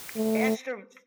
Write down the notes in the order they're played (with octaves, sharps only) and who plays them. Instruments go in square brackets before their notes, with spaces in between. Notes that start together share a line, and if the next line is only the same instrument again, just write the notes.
[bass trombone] A3